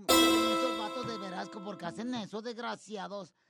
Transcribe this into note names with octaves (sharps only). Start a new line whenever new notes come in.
E4 C5 E5 B5